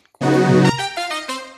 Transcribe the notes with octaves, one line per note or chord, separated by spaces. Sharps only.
C#3 F#3 B3 D#4 F#4